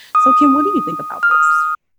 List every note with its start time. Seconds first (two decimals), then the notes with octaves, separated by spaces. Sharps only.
0.15 D#6
1.23 F6
1.31 D#6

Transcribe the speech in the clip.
So, Kim, what do you think about this?